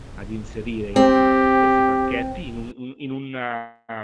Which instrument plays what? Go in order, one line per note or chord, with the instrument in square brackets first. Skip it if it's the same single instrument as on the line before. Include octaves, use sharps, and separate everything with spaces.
[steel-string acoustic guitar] C4 [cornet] G4